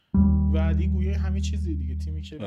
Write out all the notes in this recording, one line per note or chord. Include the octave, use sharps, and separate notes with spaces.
D#2 G3